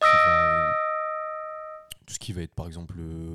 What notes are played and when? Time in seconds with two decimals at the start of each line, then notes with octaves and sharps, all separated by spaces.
0.02 D#5 D#6 E6 A#6 D7